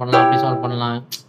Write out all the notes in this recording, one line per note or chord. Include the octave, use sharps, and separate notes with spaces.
E4 G4 C#5